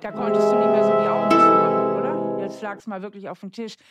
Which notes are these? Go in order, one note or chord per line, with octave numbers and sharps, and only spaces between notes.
C3 E3 G#3 E5
E4 A4